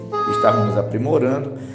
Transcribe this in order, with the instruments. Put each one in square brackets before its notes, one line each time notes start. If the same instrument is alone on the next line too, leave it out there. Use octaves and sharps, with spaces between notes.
[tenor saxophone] G#4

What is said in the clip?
estarmos nos aprimorando.